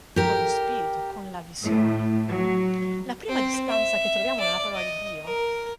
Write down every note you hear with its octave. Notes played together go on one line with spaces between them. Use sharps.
G4 A#4
A2
F#3
C4
E5
D5
D#5
A#4